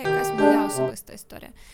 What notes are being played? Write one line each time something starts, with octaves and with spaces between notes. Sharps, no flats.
D#3 G4
G#3 D4 G4
C3